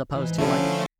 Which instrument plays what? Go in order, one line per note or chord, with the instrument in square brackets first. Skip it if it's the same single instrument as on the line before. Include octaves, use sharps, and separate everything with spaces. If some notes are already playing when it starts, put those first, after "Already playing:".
[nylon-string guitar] G#2 E3
[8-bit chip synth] D3 F3 A3 [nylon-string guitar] C#4 E4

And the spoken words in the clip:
opposed to like,